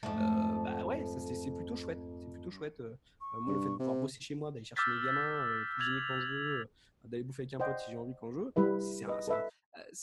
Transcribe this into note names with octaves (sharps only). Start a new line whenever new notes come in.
F2 G#2 A3
C#6
G2
C3 C5
D6 E6 F6 G6 A6 B6
G#6 A6 F7 F#7
C5 D5 D#5 F#5 G5
G3 E4 B4 E5
B4 D#5
A4 B4 E5